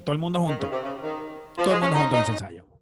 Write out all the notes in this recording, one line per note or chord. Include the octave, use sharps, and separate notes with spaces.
D#3
C#3
C3
C#3
D#3
F3
G#3
C#4
D#4
D#4